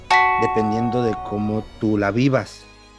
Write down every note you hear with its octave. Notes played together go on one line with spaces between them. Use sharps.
F#4 A5 B6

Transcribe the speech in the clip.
dependiendo de cómo tú la vivas